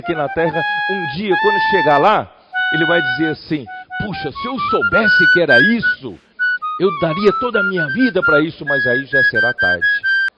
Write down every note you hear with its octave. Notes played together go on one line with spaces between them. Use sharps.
F5
F#5
G5
G#5
A5
G#5
G#5
A5
F#5
F#5
F#5
G5
C#6
D6
E6
F6
F6
F#6
G6
G#6
F#6
F#6
D#6
D6
C#6
C#6
D#6
E6
F6
F#6
G6
G6
F6
G#6
G#6
G6
G6
G#6
G6